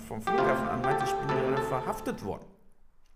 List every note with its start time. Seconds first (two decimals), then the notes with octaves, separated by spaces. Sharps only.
0.27 G4
0.38 D2 C3 F4
0.84 G4
0.91 A4
1.01 G4
1.29 D2 C3 A4
1.57 A4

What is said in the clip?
vom Flughafen an, meinte, ich bin gerade verhaftet worden.